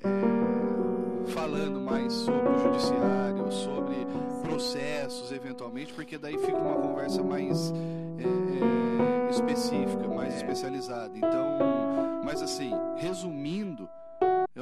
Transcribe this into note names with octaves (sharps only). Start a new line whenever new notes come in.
G3
A#3
B3
G3
F#3
F#3
G3
A#3
B3
C#4
C#4
B3
G3
B3
C#4
B3
B3
G4
F#4
E4
D4
C#4
G3
F#3
E3
F#3
A#3
B3
A#3
G3
E4
F#4
E4
C#4
E4
F#4
E4
F#4